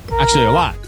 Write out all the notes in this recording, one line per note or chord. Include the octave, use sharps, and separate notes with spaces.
A#4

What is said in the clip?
Actually, a lot.